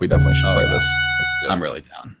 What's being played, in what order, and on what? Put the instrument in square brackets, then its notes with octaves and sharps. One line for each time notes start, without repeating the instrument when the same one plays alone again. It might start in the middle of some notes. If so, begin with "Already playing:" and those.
[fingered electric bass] D#2 C#3 [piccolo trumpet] F#5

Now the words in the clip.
We definitely should Oh, play yeah. this. Looks good. I'm really down.